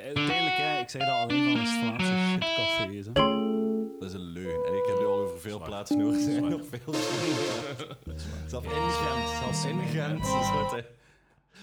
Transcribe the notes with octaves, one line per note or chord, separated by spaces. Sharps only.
D3
F#4
F5
D4
A#3
F#3
E4
A3 C#4 F4 G#4 A4 C#5 G5 C6
B4
D4
D#4 F4 A4 C5 C#5
D#2
A#3 A#5
D#3 G3 A3
G#1 B2 G3 C4 B5